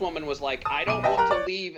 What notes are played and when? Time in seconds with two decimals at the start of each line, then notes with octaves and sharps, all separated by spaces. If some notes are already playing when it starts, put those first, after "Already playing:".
0.65 A5 D#6
0.87 B1 D6 D#7
1.03 B4 D#5 E5 G5 A5
1.17 G4 A#4 G5 A#5 F#6
1.31 C#5 D5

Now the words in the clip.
woman was like, I don't want to leave